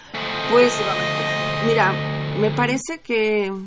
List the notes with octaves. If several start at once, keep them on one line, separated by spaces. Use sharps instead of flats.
D2 F3 D#5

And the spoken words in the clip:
Pues, mira, me parece que